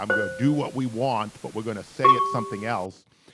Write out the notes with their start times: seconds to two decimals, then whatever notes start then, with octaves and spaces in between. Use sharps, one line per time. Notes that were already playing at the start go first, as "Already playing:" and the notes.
0.10 C5
2.05 G4 C#6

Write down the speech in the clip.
I'm going to do what we want, but we're going to say it's something else